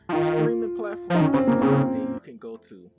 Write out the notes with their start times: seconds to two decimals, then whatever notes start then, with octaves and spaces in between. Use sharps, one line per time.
0.09 F3
0.13 D#3 F4
1.10 F3 D#4
1.21 D#3 C#4
1.34 C#3 C4
1.47 C#3 A#3
1.61 C#3 C4